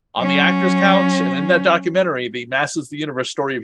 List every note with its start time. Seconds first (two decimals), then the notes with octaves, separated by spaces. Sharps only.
0.17 F#3 C#4